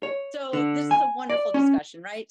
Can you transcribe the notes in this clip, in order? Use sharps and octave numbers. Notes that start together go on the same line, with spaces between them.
C#5
D3
G#5
D5
C#4